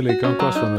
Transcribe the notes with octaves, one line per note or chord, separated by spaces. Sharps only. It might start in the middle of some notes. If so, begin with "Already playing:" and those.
F#4
C#4
F#3
D#4